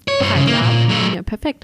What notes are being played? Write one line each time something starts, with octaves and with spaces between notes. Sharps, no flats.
C#5
G2 C5
C#3
A#3
A#2
F#3 A3